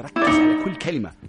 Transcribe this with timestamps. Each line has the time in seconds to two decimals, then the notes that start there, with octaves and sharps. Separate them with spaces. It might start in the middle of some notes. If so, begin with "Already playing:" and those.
0.16 E4
0.21 D5
0.27 D#4